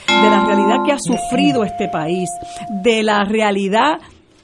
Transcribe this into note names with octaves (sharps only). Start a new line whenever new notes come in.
G#3 C4 F4 D5 A5 C6
F5